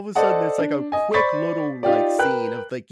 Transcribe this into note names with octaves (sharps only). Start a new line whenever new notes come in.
A4 C5 D5 D#5 F#5 A5
D4
D#5 G#5
C5 D5 B5 C#6 A6 B6
D#4 F4 G4 D5
A#4 B4 G5 F#6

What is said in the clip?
of a sudden it's like a quick little like scene of like,